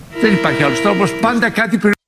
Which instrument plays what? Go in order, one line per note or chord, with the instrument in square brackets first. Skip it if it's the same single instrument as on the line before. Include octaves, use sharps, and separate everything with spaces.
[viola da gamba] E4 A#4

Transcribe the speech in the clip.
Δεν υπάρχει άλλος τρόπος. Πάντα κάτι πληρώνουμε.